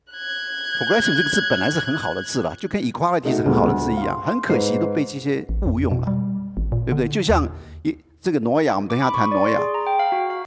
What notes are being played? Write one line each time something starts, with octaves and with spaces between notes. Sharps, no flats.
F#6 G#6
A3 D#4 F#4 E5
D2 G2 A#2 G#3 A3 B3
D2
F5 C6
C6
G#2 B4 C5 C7
A1
F2
B2
G3
G#1
A#2
D3
D#2
D6
B5
C#6
D5
C6
G#4
A#5
G5
F5
F#4
F5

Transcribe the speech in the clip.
progressive 这个字本来是很好的字了，就跟 equality 是很好的字一样，很可惜都被这些误用了，对不对？就像一这个挪亚，我们等一下谈挪亚。